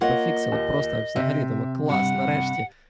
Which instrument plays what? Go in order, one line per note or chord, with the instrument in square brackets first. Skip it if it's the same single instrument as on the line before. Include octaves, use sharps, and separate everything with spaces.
[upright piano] A#3 [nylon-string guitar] F4 C#5 F#5 [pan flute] D#5
[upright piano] D#2
[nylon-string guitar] C3 [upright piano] E5
[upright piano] G2 [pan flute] F#5